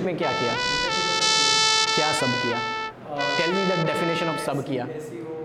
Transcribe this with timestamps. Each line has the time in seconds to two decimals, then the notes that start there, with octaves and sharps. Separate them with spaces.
0.22 A4
0.55 B4
0.88 A4
1.21 A4
1.87 A4
2.20 B4
2.53 A4
3.19 B4
3.51 A4
3.85 A4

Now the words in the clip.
में क्या किया Internship में सब किया. क्या सब किया Tell me the definition of सब किया।